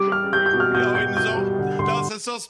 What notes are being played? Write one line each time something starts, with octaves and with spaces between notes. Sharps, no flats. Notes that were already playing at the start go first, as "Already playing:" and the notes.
Already playing: G3 D6
G3 F6
G3 G6
G6
B2
F6
B2 G6
B2 G6
B2 G6
G3
D3
D3 C6